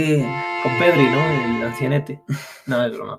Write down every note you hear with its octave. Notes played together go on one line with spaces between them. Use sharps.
F4 A4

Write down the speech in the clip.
con Pedri, ¿no? El ancianete. No, es broma.